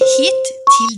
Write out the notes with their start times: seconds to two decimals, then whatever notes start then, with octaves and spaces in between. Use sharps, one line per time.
0.01 C5
0.67 C#6